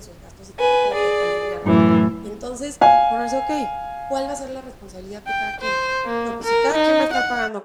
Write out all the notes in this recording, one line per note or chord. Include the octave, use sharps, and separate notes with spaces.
B4 G#5
G#4 D5
F#2 A2 E3
F5 G#5
G5
C5
A#3
A#4
D#4
F#5